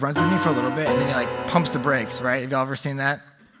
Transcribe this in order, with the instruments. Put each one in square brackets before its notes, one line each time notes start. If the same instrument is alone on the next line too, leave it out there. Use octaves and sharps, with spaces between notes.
[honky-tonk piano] G2 D#4 F4 C6 F#6
F1 B2 B4 C5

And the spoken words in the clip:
runs with me for a little bit and then he like pumps the brakes. Right? Have y'all ever seen that?